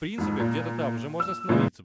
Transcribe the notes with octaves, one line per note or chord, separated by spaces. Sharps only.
F2 G#2
A#2
E6
A#2 C#3 E3 G#3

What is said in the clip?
принципе, где-то там уже можно остановиться,